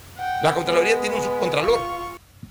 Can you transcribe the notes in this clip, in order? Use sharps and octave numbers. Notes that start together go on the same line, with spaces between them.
F#5 G5
G#3 B3
F4 C#6